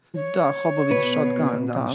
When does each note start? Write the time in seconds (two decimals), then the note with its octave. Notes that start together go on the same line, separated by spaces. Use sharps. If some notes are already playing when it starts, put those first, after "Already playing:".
0.15 C#5
0.91 B2 B4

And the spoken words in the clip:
da, Hobo with Shotgun, Da, da, da